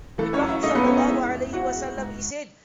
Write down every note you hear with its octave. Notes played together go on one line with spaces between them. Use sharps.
E3 A3 A4
C#4 C#5
F#2
E4 E5
A3 D#4 D#5
B3 B4
A3 C#4 C#5
D#4 D#5
G#3 E4 E5
E2
E2 F#4 F#5
G#3
G#2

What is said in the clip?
The Prophet صلى الله عليه وسلم he said